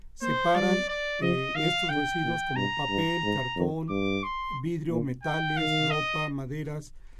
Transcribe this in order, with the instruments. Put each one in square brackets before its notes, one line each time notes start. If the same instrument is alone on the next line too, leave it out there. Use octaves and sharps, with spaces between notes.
[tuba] A#3 [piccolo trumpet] C5
[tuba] G3 [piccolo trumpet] D5
[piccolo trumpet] D5
[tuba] F3 [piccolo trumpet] D#5
[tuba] D#3 [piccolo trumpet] F5
[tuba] D3 [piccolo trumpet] G5
[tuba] A#2
[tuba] G2 [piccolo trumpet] A#5
[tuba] G2
G#2
F2
[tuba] G2 [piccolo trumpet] D6
[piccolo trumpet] C6
[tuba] A#2
[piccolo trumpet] G5
[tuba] D#3 [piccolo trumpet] F5
[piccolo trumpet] D#5